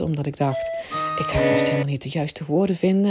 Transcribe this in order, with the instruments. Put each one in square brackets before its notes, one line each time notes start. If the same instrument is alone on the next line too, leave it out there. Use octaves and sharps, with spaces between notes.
[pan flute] E5
[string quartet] D#3 [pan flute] D#6
[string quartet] C#3 B3 D4 [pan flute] D#5